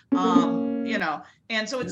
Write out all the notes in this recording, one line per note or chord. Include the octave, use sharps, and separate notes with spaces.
C#4
A#3
C#4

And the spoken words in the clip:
Um, you know, and so it Yeah.